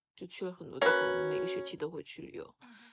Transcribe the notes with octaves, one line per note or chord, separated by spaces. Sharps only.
A#3 C#4 F#4 B4